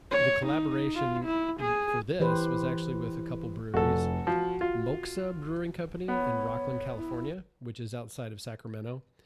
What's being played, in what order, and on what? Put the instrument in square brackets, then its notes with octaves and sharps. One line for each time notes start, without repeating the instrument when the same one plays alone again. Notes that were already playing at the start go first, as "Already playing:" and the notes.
[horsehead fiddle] C#5
D#4
F4
E4
G#4
[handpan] E3 G4 B4 C5
[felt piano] F1 [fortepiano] F#4 A4
[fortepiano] F3 [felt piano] F#4
[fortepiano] F4
[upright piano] B3 [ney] C#5
[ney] E4